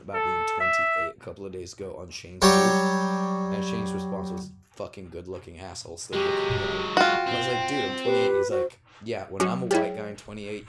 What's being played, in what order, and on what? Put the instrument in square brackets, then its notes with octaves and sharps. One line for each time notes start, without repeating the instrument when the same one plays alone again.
[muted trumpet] A4
E5
[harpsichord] F#3 G3 G4 C#5
[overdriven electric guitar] F#3 G#3 [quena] G4
[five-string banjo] F4 F#4 [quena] G5
[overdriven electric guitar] C4
[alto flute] G4 [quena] B4
[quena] F#4 [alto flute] C5
[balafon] F#3 [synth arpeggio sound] C#4 F#4
[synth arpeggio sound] E4 G4 [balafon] G#4 C#5 G5